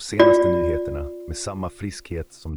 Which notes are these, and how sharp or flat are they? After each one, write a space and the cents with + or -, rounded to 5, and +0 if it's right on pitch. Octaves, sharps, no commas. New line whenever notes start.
F4 +10 D5 +0